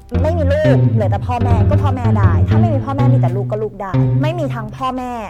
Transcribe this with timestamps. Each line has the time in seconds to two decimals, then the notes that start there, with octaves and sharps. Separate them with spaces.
0.14 F2
0.65 C3
0.76 B2
0.87 A2
0.99 G2
1.10 F2
1.41 G2
1.50 F2
1.60 G2
1.73 G2
2.04 A2
2.13 G2
2.23 F2
2.33 G2
2.51 A2
2.99 B2
3.94 C3
4.06 B2
4.17 C3